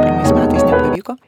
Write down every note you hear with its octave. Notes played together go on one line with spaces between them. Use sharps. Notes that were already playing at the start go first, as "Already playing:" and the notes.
Already playing: E1 E2 D#3 D#5
E1 D#2 D#3 C#5
C#5
B4